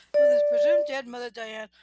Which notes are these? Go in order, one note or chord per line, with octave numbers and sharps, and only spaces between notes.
D5